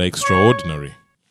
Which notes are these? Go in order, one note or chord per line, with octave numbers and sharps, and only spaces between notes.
C#5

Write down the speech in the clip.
are extraordinary.